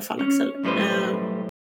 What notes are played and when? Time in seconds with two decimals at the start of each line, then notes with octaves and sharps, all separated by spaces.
0.19 C#4
0.63 B1 A2 G3 B4 C5